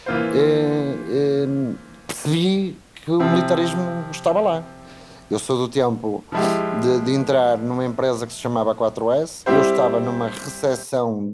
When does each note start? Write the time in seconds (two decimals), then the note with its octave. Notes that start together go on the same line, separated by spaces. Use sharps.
0.06 E3 A#3 F4 C5
3.19 C3 F3 C4 E4
6.32 F3 G#3 E4 G4
9.46 G3 C4 E4 G4 C5